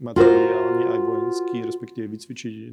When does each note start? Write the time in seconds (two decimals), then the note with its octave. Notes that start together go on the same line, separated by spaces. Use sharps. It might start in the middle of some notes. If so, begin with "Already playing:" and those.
0.16 F4 F#4 A#4 C5